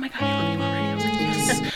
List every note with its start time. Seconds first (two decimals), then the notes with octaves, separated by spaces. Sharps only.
0.19 G#2 C#4
0.39 E3
0.59 G#2 C#4
0.79 G#3
0.99 A3 G#4
1.19 D#3
1.39 C3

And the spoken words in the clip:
my god, they love you already. I was like, yes.